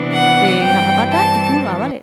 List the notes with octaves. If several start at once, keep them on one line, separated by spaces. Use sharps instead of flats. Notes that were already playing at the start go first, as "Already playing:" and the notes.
Already playing: C3 E3 B3 D4
F#5
G2 E3 G3 C4 G5
A5
E3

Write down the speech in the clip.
eh, garrapata y pulga, ¿vale?